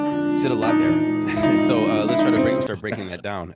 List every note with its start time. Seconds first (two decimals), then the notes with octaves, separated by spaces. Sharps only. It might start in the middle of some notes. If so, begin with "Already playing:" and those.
Already playing: D3 G#3 D4
0.11 F2
0.30 F3
0.48 F2
0.62 D4
0.68 A#1 D#4
0.86 E3
1.06 G#3
1.25 G#2
1.37 E4
1.43 F2 D#4
1.62 D3
1.81 F2
2.00 F2
2.08 E4
2.19 F3 D#4
2.38 C#3 C4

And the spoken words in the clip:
You said a lot there, so uh, let's try to break, start breaking that down.